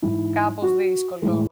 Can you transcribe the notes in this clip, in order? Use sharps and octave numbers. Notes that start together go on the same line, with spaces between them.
G#2 E3 E4
F#4
A2 E3 G#3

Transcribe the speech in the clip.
κάπως δύσκολο.